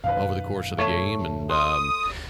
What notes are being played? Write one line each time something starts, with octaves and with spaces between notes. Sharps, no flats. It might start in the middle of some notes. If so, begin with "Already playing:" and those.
F#2 B2 D#3 B4 F5
A3 C#5
C6 D#6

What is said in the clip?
over the course of the game. And um,